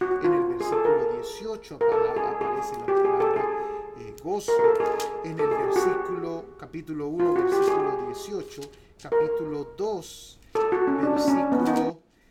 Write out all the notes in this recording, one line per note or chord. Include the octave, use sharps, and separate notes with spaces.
F#4
F4
G#4
A4
A#4
A#4
A4
G#4
G#4
G4
G#4
A4
G#4
A#4
A#4
A4
G#4
A4
G#4
G4
F#4
F4
F#4
G4
G#4
A#4
A4
F#4
C#4
D4
D4
C#4
B3
D#4